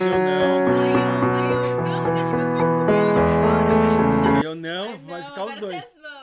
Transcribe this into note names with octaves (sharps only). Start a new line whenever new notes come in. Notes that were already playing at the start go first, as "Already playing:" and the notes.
Already playing: F#3
F#3
C#4
B2
B2
B2
B3
E3
E3
B3
E3
G#3
E2
A3
A3
C#3
C#3